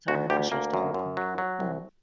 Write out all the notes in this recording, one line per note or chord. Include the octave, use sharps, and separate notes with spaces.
D2 F#4
D2 G4
D2 A#3
F#2
F#2
F#3
F#3
C2